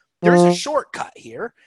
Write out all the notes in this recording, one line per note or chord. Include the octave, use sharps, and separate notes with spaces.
F3